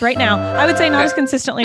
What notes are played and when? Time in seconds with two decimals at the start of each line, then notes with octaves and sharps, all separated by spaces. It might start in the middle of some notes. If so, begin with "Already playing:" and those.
0.16 G2 E5
0.53 C5 F5